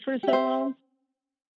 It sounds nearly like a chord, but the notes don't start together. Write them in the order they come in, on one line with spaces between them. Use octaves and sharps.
G4 E5 C5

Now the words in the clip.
for so long.